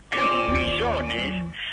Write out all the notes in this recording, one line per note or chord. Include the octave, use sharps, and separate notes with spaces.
A2 C4 C#4 D5 D6
D#2